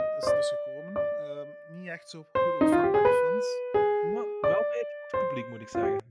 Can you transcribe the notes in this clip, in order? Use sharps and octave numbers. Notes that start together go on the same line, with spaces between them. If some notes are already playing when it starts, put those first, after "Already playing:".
Already playing: D#5
C5
D5
D5
C5
D#4
F4
G4
G#4
B4
G#4
D5
C5
F4
G4